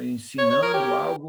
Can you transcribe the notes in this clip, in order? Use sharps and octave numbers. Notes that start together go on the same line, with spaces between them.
C#5
C#5
A#4
G4